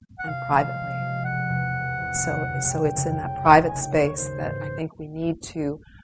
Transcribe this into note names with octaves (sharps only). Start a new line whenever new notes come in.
F#5
C3 F5
F3 G#3
C3
F3 G#3
E1 F#5
E2 C3 F3
E1
E2 C3 F3
G1
F2 C#3
F#5
G1 G5
F2 C#3
F1
D#2 C#3 F#5
G5
F1 G#5
G5
D#2 C#3 C#5
C#5
G#1 C5
G#2 E3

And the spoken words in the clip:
and privately. So, so it's in that private space that I think we need to